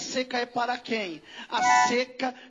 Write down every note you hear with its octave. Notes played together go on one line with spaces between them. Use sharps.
F#5 A5 B5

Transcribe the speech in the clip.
seca é para quem? A seca